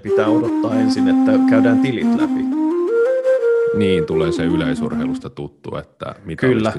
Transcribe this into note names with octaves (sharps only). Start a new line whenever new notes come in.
G4
D#4
F4
D#4
C4
C4
A#3
D#4
C4
D#4
F4
A#4
C5
C5
A#4
G4
F4
C4
D#4
C4
A#3
A#3
C4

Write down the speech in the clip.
pitää odottaa ensin, että käydään tilit läpi. Niin, tulee se yleisurheilusta tuttu, että mitä Kyllä.